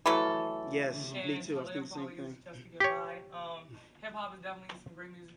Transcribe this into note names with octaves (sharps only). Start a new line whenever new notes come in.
E3 F#3 A3 A4
G4 C#5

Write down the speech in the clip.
Why. Yes, me too. I was thinking the Khalil same Fawley's thing. Just to Get By. Um, hip hop is definitely some great music